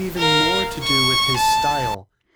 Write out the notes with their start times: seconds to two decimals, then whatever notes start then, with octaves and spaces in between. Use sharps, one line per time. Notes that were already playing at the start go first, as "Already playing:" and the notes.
0.18 A#4 F5
0.83 C#6
1.37 A5